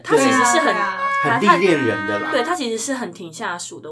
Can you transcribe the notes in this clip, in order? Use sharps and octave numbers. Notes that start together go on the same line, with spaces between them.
C#5
C#5
C6
D#4